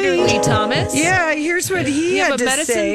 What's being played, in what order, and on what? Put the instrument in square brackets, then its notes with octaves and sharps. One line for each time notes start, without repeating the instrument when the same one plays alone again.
[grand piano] C4 D#4 G#4 B4 D5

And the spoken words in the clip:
Peter Lee Thomas. Yeah, here's what he you had have a to medicine say.